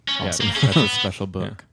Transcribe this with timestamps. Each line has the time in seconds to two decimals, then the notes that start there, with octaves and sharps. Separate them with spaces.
0.08 C#4
0.41 A#3
0.56 C#4
0.73 B3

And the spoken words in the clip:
Yeah, awesome. that's a special book.